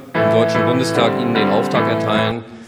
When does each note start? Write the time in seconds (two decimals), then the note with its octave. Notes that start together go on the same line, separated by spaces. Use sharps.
0.14 A2 E3 A3 E4
0.55 A2 E3 A3 E4
0.95 D3 G3 C4
1.35 D3 G3 C4
1.74 A2 E3 A3
2.14 A2 E3